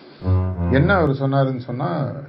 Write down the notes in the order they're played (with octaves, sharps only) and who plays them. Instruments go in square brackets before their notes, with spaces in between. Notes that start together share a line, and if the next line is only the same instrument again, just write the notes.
[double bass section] F#2
F2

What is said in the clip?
என்ன அவர் சொன்னாருன்னு சொன்னால்